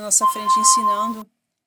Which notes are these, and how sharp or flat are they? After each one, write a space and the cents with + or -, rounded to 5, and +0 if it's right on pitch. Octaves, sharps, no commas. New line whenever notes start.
C6 +0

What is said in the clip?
nossa frente ensinando,